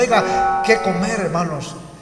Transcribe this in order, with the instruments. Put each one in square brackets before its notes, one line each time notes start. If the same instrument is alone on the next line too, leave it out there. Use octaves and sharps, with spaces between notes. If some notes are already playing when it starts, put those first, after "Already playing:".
[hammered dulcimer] F#3 F#5 G5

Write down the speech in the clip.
haya que comer, hermanos.